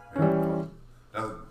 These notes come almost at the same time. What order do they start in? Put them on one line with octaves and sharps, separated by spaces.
C#4 E3 G3